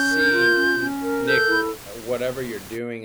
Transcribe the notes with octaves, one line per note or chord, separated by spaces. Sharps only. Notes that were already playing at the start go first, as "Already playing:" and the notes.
Already playing: C#4 G6
A#4
F4
C#4
C#4
A#4
A4 G6
E4